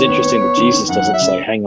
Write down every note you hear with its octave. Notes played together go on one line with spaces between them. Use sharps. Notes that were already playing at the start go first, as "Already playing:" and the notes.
Already playing: D#3 C#5
B3
B3
B3
D#3
D#3
F#2 F#5
F#3
E5
C#3